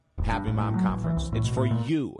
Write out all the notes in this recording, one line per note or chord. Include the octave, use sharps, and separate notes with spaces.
D#1
G2
A1
A2
F#3
A1
E3
C2
A2
B2
A2
A#2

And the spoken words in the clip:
Happy Mom Conference. It's for you.